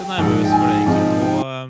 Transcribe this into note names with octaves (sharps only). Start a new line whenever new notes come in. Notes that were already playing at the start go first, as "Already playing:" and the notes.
Already playing: G5
A#1 G#2 F3
G5
G#5
G#2 F3 C4 D#4
G5